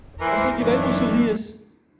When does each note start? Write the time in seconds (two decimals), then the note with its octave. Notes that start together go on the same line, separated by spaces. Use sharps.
0.20 E3 A#4 C5
0.58 F#2 D#3 E3 A3 D4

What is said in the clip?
as ek die Bybel so lees,